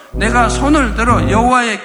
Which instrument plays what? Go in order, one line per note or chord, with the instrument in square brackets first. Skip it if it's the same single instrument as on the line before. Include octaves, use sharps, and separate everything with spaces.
[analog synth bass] A1 [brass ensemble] B2
[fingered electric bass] F1 G#2 B3 [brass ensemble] C3 F3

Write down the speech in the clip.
내가 손을 들어 여호와의